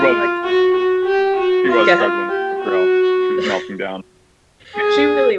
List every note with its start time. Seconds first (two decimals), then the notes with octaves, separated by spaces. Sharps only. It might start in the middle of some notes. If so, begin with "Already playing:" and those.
Already playing: F4
0.43 F#4
0.74 F#4
1.06 G4
1.37 F#4
1.67 F4
2.29 G4
2.60 F#4
4.76 G#4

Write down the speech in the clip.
was like, she was struggling on the grill. She was melting down she really